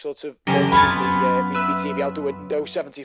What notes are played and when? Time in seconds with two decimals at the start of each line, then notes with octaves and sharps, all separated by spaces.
0.47 F#2 D3 E3 C#4 G4 A#4
0.72 B3 F4 G#5 B5 C#6 A6
1.55 B4 E5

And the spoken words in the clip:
sort of launching me, uh, me me TV out the window. Seventy